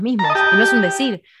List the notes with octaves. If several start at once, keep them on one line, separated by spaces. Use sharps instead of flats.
A#5
A5
D#5
G4